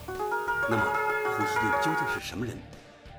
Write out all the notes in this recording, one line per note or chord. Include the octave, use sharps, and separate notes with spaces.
F#4
G#4
A#4
A#4
C#5
G#4
A#4
G#4
G#4
F#4
G#4
A#4
C#5
A#4